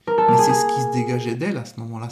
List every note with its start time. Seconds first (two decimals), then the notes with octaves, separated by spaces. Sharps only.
0.07 A#4
0.18 A4
0.28 A#3
0.39 G#4
0.49 G#4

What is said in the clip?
mais c'est ce qui se dégageait d'elle à ce moment-là.